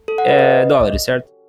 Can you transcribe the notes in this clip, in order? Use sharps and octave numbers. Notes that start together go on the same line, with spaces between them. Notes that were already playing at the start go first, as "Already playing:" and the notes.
A4
F#5
B4
D#5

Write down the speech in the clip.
é, dólares, certo?